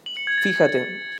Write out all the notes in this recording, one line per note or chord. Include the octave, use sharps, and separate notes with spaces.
F#7
C#7
G#6
A6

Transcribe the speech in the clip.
Fíjate,